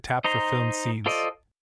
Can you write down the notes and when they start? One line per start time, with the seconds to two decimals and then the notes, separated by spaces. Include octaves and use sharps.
0.24 D#4 C5 A#5 C6
1.06 F4 A4 C5 D5 D#5